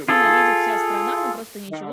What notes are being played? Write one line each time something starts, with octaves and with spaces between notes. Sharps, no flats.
F4 G#4 A4